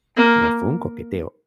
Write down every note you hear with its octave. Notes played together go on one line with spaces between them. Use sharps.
A#3